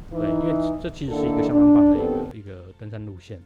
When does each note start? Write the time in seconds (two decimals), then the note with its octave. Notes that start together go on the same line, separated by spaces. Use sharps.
0.13 E3 D#4
1.09 D3 D#3 A#3 D4 E4 A4
1.50 D4
1.95 D#3 B3 C4 G4 A4